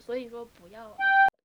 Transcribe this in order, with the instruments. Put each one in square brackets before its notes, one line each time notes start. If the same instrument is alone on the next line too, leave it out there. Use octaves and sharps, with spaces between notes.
[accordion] G5